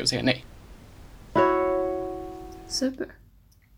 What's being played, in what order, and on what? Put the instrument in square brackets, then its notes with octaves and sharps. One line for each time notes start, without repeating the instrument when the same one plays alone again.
[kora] E4 F#4 C#5